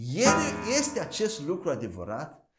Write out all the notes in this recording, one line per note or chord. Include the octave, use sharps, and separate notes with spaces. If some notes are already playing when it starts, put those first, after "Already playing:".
E2 G#2 B4 G5 D#6 F6